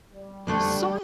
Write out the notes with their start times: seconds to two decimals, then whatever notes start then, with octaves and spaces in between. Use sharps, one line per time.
0.12 G3
0.47 F2 D3 G3 A3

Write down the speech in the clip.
só